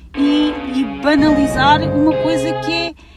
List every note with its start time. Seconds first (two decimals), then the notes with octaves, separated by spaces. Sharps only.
0.15 D3 B3
0.54 C#3
1.19 B1 A2 D#5
1.54 G1 C#2 D3 C5
2.12 C3 G#4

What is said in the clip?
e, e banalizar uma coisa que é,